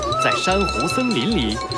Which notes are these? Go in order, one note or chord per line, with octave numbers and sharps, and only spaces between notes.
E6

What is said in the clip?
在珊瑚森林里